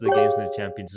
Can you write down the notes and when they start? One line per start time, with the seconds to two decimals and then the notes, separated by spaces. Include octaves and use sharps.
0.06 G4
0.09 G5
0.12 C#5
0.15 G#4
0.18 F5